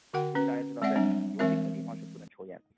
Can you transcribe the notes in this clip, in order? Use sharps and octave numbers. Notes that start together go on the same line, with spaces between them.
D3 F#4 A#4 F#5 G5
C#4 B4
G#3 C4 D5 E5 F#5
F#3 G3 C4 D4
E3 G#3 C4 A#4 E5